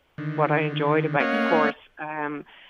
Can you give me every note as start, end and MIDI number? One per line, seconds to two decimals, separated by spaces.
0.18 1.16 50
0.18 1.16 51
1.20 1.70 58
1.20 1.70 61
1.20 1.70 73
1.20 1.70 75
1.20 1.70 77
1.20 1.70 78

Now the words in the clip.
what I enjoyed about the Yeah. course, um,